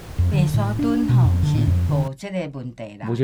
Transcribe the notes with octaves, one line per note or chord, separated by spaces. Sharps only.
F2
D3
A2
D4
B2
F2
D3
A2
F2
D3